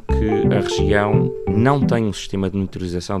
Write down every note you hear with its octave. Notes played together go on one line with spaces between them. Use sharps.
C2 A4
F4
G4
C3 G3 B3
F4
A4
D2 G4
G4
C3 F3 B3 A4
G2 G4
E3 G3 B3